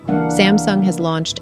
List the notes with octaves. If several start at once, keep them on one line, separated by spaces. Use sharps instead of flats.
E3 G3 A#3 D4 F5 F#5